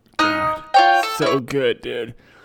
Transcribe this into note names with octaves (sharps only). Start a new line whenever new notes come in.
D#4 D#6 F6 F#6
F4 C#5 G5
A4
E4 C#5